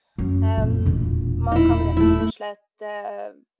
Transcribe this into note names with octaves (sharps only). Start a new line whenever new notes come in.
F#2
F2 A#2
E1 A#2
D#4 E4
A3 E4